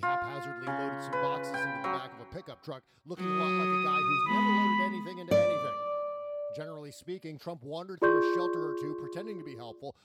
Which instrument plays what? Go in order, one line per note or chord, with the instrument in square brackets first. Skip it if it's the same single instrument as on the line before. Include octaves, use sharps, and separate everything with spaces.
[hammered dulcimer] F4
C#3
B4
G5
F#3
[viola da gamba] F#3 [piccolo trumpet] D#6
[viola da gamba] G#3 B3 [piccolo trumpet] B5
[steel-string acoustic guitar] D5
[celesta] F4 G#4 D5 C6 C#6 G6